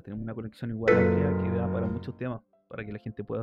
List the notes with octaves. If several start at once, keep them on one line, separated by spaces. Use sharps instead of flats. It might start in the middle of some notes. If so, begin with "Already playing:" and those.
F#1 A#2 A4 B4 B6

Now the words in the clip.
Tenemos una colección igual amplia que da para muchos temas, para que la gente pueda